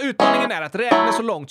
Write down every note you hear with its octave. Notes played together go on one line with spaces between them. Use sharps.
E3 G#3 C#4
F#3 A3 E4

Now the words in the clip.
utmaningen är att räkna så långt